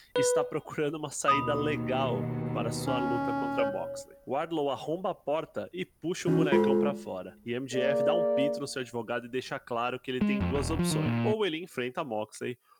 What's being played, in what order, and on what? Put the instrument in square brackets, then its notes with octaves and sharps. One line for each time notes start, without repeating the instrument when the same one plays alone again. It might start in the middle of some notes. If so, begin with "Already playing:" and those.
[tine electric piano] B4
[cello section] D#2 B2 D#3 [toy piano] B5 D#6
[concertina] C#4
[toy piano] C#5
[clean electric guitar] E3 C#4 D#4 [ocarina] F#4
[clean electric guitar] G#3 C5 [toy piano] F4 [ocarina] A4
[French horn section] A#3 G#4 D5
[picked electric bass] G#3
F2
E1
F3
D#3
A#2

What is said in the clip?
e está procurando uma saída legal para sua luta contra Moxley. Wardlow arromba a porta e puxa o bonecão para fora. E MJF dá um pito no seu advogado e deixa claro que ele tem duas opções: ou ele enfrenta Moxley,